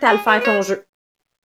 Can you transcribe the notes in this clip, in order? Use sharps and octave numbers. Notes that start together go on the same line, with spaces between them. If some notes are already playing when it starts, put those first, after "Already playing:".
G#4
B3 B4
B4
C#5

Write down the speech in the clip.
tu as le faire ton jeu.